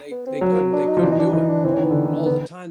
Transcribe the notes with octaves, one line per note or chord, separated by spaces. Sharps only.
B3
C4
F#3 C#4
A#3
D4
D#4
F3
E3 D4
D#4
D4
E3 D#4
D4
E3 C4
D#3 C#4
B3
D3
D#3
D3 B3